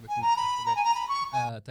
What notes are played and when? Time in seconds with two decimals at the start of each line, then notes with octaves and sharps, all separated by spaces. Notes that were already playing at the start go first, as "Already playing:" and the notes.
0.08 G#5
0.22 A#5
0.36 B5
0.66 A#5
0.75 G#5
0.84 A#5
0.95 B5
1.09 C#6
1.33 G#5